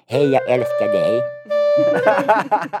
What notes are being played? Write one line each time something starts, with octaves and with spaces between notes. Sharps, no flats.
A#4
B4
C5
C#5
D5
D5
D5
B4
C5
C#5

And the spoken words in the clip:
Hej jag älskar dig.